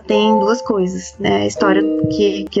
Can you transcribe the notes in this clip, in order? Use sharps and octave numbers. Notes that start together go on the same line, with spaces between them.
C5 A5
D#4 A#4 B4 D#5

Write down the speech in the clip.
tem duas coisas, né? A história que, que